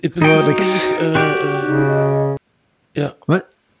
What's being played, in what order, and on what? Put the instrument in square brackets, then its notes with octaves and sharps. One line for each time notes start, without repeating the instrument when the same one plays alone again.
[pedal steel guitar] D#4 G5 [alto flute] F#4
[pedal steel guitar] F#4 G4 D5 [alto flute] G5
[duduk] C#3 [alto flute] D#4
[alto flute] D#5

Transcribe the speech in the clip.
Ist nix. übrigens, äh, äh, ja, Was?